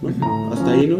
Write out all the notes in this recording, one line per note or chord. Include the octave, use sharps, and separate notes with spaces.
A2 A#5
F3 C#4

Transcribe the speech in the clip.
Hasta ahí, ¿no?